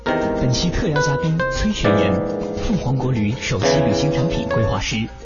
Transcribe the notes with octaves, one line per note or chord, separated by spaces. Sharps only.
E2 C3 D#3 A#4
B4
C5
A#1 G#2 E3 D5
E2 C#3 E3
C#5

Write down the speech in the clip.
本期特邀嘉宾崔学岩，凤凰国旅首席旅行产品规划师，